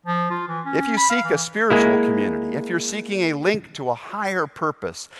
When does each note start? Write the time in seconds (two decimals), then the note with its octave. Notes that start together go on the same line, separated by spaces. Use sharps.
0.06 F3
0.30 F4
0.48 E3
0.65 C#4
0.97 B5
1.10 F5
1.24 E3
1.70 G#3 A#3 E4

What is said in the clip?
If you seek a spiritual community, if you're seeking a link to a higher purpose,